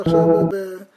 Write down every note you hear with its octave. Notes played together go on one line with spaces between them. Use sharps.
E3